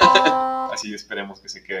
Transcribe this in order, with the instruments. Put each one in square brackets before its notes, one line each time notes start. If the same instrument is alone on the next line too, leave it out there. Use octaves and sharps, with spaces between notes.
[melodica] C4 [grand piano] B5 [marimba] C6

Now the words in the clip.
Así esperemos que se quede.